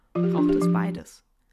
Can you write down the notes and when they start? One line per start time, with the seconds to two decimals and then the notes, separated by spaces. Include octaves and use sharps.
0.15 F3 F4
0.24 G4
0.34 F4
0.38 D4
0.49 G4
0.62 F3